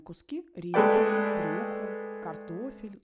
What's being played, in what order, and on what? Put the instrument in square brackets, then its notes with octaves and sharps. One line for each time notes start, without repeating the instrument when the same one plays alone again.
[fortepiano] G#3 A3 A4 B4 D5 G5